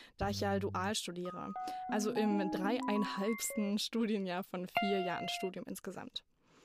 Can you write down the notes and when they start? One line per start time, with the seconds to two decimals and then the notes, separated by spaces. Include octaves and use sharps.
0.20 G2 G3
1.25 D#6
1.56 F#5
1.89 B3
2.16 G#5
2.30 D#4
2.63 C4
2.82 B5
2.96 C#6
3.28 C7
3.50 C#5
4.77 F5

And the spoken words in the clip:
da ich ja dual studiere. Also im dreieinhalbsten Studienjahr von vier Jahren Studium insgesamt.